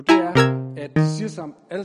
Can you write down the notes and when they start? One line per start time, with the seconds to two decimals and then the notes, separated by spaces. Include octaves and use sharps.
0.09 E4 G#5 A#5
0.35 C3 A#4 E6 G#6
0.96 D#3